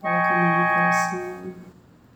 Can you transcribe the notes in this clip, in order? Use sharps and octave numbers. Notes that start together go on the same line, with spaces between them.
D#5 G5 G#5 C#6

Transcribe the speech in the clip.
Coloca a mão no coração